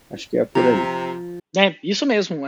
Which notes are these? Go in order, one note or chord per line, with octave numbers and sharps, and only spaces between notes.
C3 F3 A#5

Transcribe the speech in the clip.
Acho que é por aí. É, isso mesmo.